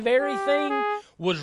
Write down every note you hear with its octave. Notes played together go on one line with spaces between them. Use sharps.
G4
G#4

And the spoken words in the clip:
vary thing was